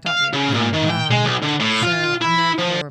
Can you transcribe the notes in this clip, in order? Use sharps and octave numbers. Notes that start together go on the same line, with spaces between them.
F5
C#3
A#2
D#3
G5
G#3
B1
D3
A2
F4
E4
F3